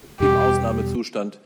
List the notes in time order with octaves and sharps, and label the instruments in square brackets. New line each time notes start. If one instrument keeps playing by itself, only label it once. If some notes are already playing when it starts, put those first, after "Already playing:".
[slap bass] E2 B2 G3 [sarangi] G4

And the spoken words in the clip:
im Ausnahmezustand